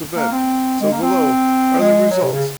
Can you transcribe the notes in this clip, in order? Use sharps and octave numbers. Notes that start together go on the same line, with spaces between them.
A#3
C4
G#3
A#3
C4
G#3
F#3
C3
C#3